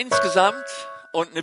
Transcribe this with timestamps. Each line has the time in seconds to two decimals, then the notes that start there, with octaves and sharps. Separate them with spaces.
0.11 C#5 E5 C#6 F#6 G6